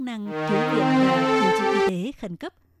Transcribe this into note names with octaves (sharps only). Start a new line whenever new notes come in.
D#3
C4
A4
G4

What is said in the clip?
năng cứu viện và điều trị y tế khẩn cấp,